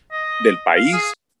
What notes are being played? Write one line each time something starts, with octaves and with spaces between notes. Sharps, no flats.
D#5
F5
G#4